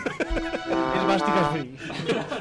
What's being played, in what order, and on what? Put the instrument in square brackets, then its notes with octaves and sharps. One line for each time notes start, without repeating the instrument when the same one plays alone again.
[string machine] E4 F#5
[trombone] C3
D3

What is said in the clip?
Esvásticas free.